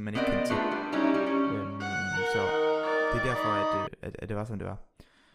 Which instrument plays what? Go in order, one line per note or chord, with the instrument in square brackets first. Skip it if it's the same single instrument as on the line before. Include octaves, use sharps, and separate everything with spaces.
[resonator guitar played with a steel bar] B3 C4 A#4 D5 D#5
A3 D4 F4 G#4 B4
G3
F#3 G3 C#4 D#4 E4 G4
G3
C#4
[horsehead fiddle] F#5
[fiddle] A#4
[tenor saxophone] D#3
[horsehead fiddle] D5
[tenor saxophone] D#4 [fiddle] B5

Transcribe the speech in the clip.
man ikke kendte til. Øhm, så det er derfor, at, øh, at, at det var, som det var.